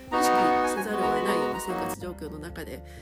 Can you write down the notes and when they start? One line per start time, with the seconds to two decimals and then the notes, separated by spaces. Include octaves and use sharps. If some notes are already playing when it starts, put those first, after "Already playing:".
0.12 B3 D#4 F#4 A#5
0.24 A#5
0.37 A#5
0.51 F#5
0.64 G#5
0.77 G#5
0.89 G#3 B3 F#4
1.02 A#5
1.16 B5
1.28 A#5
1.41 A#5
1.54 A#5
1.67 F#3 A#3 D#4 F#4